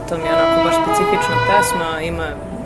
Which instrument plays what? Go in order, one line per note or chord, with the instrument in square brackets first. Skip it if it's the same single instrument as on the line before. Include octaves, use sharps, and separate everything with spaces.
[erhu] E4
G#4
B4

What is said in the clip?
To mi je onako baš specifična pesma, ima